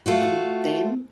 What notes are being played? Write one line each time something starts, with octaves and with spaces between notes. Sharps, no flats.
A3 F4 F#4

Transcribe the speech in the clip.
an dem